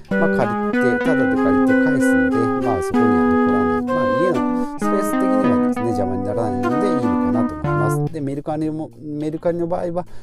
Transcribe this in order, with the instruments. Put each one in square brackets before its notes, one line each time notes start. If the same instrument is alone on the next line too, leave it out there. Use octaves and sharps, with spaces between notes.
[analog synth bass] G3 [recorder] B4
[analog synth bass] G#3 [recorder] G#4
[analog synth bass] B3 [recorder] B4
[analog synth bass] B3
[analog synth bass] C4 [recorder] B4
[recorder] G#4
B4
B4
G#4
G4
[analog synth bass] B3 [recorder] G#4
[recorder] C5
D4
[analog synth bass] G#3 [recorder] D#4
[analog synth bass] C4
B3
B3
[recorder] F4
D#4
D4
D#4
[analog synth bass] D3 [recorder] F4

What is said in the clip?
まあ、借りてただで借りて返すので、まあ、そこには残らない、まあ、家のスペース的にはですね邪魔にならないのでいいのかなと思います。でメルカリもメルカリの場合は、